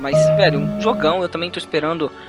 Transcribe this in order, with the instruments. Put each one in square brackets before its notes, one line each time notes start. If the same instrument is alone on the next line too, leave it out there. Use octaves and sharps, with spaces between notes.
[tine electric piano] D#3 [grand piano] D#5
[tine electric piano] G#3